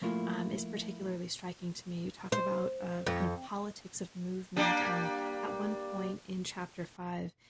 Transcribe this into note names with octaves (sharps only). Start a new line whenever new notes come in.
F3 A3 A#3 E4 F4
C5
F2
G3 A#3 D4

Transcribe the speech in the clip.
um, is particularly striking to me. You talk about uh, kind of politics of movement, and at one point in chapter five,